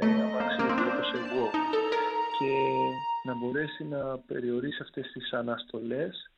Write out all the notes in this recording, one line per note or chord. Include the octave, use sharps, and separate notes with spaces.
A3 D#5
A#3 C5
A#3
C4
D4
D5
A5
A#5
A5
D#4 A#5
A4
A#4
A#5